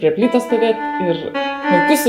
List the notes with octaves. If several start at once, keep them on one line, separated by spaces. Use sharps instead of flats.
E4
D4
D4
C#4
D4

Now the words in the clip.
prie plytos stovėti, ir vaikus